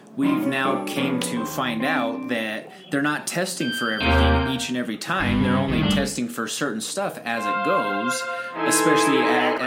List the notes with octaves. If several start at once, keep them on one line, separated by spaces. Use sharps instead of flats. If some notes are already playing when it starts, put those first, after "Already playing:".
D2 F#3 G3 D#4 F4 C6
C#4
G3 D4 F#4 G4 A4 C#5
F3 G#3 A#3 B3 C#4 D4
D#2 C5
C4 D4
G6
D#2 C3 A#3
F#1 G2
C#3
C2 F#2 A2 D#3
G1 G3 A3 D4
C5 F5
E3 D#4 E4 A4 G#5 C6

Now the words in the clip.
we've now came to find out that they're not testing for everything each and every time. They're only testing for certain stuff as it goes, especially Exactly.